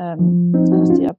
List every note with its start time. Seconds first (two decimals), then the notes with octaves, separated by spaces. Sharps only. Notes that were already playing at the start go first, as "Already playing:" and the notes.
0.19 F3
0.54 C4 D#4
0.72 D#4 F#4
0.90 C#4 F4